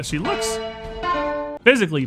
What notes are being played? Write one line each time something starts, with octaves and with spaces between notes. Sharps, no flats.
A3
F4
D4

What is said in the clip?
she looks physically